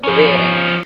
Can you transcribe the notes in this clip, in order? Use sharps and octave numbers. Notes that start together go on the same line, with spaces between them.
F3 C#4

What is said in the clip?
dovere